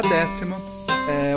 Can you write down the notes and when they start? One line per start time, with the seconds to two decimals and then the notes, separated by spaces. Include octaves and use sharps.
0.03 G3
0.88 C4